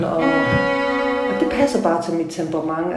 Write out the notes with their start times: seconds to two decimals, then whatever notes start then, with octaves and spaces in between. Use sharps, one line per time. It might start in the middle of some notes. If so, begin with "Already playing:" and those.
0.19 B3 C#4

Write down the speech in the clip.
Ja, Og, ja. og det passer bare til mit temperament.